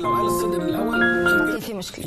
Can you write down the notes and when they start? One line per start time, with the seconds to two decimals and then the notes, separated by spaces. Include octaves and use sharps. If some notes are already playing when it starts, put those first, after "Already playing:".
0.03 A#2 C6
0.22 F3
0.40 F3
0.59 D#4
0.77 A#3
0.93 F3 F6
1.01 G#6
1.14 F3
1.26 F6
1.32 D#4